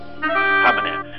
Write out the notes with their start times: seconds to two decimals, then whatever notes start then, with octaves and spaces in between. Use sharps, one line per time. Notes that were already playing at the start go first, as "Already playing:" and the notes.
0.22 D#4
0.29 E5
0.35 G4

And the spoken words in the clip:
他们呢